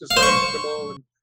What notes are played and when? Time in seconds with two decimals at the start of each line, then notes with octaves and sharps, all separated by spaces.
0.11 F5
0.17 C5
0.23 C#6